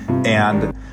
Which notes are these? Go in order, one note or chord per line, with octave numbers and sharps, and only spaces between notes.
G2 C3
A#2
D#3 G3 D4